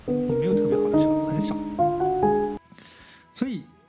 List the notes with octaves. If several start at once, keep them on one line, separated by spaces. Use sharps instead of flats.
D3 B3 B4
A#4
G#3 D4 A#4
G#4
D3 D#4 D#5
G#3 D4
D3 F4 F5
F#4 F#5
G#3 D4 G#4 G#5